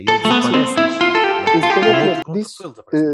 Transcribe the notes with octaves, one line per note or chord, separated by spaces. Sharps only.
A4
A3
B3
C4
E4
F4
A4
G4
A4
F4
G4
F4
E4